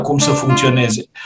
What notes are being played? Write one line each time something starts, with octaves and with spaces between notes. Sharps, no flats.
D4
F4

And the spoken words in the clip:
cum să funcționeze.